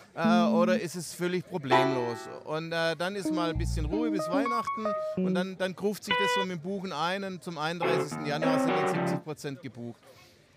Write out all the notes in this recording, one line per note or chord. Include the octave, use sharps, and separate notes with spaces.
A3
E4 F#4 G4 G5 A5 B5
D#4
A#1
D#4
D#5
C#4
C#6
C#6
D#5
F#3
B4
C#3 F#3 F#4 A4 C5 G#5
D#2
C4 C5 C#5 D#5
F#3 D4 F#4 G4 A#4 C#5
C#3 F3 G3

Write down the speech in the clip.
äh, oder ist es völlig problemlos. Und äh, dann ist mal ein bisschen Ruhe bis Weihnachten und dann, dann ruft sich das so mit dem Buchen ein und zum 31. Januar sind dann 70 Prozent gebucht.